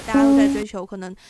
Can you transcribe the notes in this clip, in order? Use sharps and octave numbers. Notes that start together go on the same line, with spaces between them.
C#4